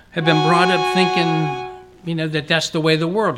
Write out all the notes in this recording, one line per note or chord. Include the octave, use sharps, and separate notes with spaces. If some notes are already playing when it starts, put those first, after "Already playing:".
F#4 G#5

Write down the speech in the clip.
have been brought up thinking, you know, that that's the way the world.